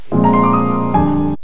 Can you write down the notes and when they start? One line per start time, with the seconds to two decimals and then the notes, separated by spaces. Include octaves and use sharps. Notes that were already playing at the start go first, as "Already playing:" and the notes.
0.12 A#2 F3 G#3 C4 F4
0.24 A#5
0.33 C6
0.43 D6
0.53 D#6
0.93 F2 D3 G3 D4 G4 G#5